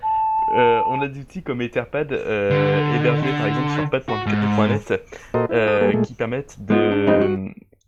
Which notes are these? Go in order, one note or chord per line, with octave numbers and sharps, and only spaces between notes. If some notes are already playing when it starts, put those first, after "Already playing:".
A5
D3
D3
F#4
G#2
A#2 F#4 A4 A#4 C5 D#5
E4
G#3 A4 D#6
G3 A#3 G#4 A4
A#2 G#3 A3
G#3 B3 F4
D4
F2 C#3 G#3 C4 D#4
F#4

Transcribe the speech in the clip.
on a des outils comme Etherpad, hébergés par exemple sur pad.picassoft.net, qui permettent de